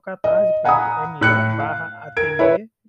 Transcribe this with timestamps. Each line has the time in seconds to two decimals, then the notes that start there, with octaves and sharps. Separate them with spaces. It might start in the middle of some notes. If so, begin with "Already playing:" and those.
0.24 D#5
0.65 F5 F#5 G#5 A#5 B5 D#6
1.21 A2 F#6 C#7
1.60 F5
2.17 A#4 G#6 D7
2.39 E4 B4 C#5